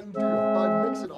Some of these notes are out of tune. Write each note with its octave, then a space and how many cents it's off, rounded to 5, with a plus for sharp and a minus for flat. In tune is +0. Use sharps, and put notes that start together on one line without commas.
G#3 +20 C4 +30 E5 -20